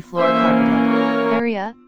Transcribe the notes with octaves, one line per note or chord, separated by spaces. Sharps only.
E3 A#3 C#4 C5 E5
A#4 C#5